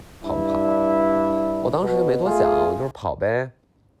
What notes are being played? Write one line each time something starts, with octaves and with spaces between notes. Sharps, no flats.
G2 D4 E4
B2
A3 F4 G#4